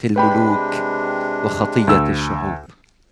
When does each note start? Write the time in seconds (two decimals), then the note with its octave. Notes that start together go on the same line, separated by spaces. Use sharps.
0.16 C3 G#3 D4 B4 G5 B5
1.87 D2 E6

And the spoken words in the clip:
الملوك وخطية الشعوب.